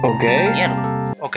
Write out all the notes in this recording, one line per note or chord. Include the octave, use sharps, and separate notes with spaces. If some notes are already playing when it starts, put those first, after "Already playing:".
Already playing: C3 A5
A#5
A#5
G3 A#3 A5
G5
F5
C3
G4
A4